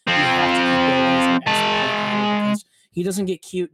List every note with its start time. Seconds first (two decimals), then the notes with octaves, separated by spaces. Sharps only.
0.07 F3 C4
1.47 G#3 A5